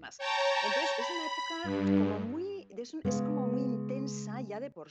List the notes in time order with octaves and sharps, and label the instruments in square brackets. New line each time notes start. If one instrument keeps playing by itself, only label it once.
[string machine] C#5 G5 A5 A#5
B5
G2
[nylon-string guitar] C#3 G#3 B3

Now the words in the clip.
más. Entonces, es una época como muy, es, un- es como muy intensa ya de por